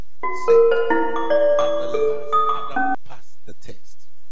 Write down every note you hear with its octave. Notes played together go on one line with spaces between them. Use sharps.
F#4
A#4
C5
E4
D6
D5
D6
A4
D#6
D6
C#4